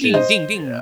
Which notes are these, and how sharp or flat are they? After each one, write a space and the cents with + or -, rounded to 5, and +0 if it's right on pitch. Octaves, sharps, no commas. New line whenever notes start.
C5 +0 D#5 +0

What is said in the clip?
Ding, branches. ding, ding, ding, Yeah.